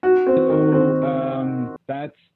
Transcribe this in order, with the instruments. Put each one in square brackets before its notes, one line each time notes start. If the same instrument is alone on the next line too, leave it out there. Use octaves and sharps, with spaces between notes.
[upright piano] F#4
C4
D#3
C4